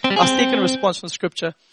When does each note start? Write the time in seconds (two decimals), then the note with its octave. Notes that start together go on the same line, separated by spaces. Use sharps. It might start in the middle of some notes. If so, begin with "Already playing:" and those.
0.04 C4
0.10 G3
0.16 G#4
0.22 C4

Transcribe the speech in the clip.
our second response from scripture